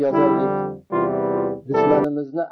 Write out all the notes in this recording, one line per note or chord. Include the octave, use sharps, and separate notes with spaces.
F2 D3 G3 E4
E2 C3 E3 G3 F4
F4
E2 C3 E3 G3 A4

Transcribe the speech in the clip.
yozaylik dushmanimizni